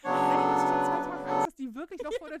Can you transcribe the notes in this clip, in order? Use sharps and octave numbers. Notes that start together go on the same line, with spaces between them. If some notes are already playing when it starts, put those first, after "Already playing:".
C#3 F#3 B3 D4 C#5
A4
B4
C#3 F#3 B3 D4 B4
A4